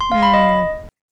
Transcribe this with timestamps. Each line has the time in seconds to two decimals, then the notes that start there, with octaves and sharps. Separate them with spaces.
0.01 C6
0.12 F5
0.23 B5
0.34 D#5